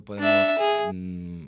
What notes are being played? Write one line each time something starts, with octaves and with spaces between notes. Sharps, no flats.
D4 E5
G#4